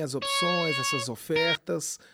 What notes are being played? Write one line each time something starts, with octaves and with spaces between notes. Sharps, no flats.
C#5
A#4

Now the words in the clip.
as opções, essas ofertas,